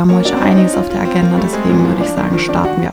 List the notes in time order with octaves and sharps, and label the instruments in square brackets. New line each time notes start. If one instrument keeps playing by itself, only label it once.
[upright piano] A#3 [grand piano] C#4
[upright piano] F#3 [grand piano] D4
[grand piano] C4
[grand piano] C#4 [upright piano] D#4
[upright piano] D#4
F4
F4
[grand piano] C4 [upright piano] F4
[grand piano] A#3 [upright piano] F4
[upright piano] G3 [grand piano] A3
[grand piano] G#3 [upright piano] C4
[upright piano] A#2 [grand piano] F#3
[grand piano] E3
[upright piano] A#2 [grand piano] F3
[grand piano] F3 [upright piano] D4
[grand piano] D#3 [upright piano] D4
[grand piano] D#3 [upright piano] F3
[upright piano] D4
F#4